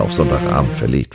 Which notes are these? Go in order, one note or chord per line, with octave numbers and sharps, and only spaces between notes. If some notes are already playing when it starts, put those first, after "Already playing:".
Already playing: F3
D#3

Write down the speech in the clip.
auf Sonntagabend verlegt